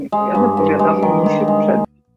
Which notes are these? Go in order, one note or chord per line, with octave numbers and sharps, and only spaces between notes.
G#3
G2
G2
G#3
D#3
D#3
G#3